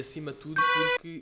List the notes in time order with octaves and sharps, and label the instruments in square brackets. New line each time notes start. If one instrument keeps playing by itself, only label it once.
[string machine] B4 [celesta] C#6 G6